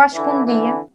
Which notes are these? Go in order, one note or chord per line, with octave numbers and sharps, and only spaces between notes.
D3 E3
D3 E3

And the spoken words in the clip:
acho que um dia,